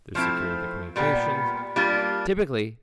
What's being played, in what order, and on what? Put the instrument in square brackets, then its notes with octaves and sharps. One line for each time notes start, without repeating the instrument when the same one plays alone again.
[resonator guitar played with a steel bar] F3 A3 C4 E4
A#2 G3 B3
G3 A#3 D4 F4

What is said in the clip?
they're secure with their communications. Typically,